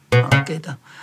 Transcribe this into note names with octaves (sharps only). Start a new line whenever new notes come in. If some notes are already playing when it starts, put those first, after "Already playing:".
B2
C#3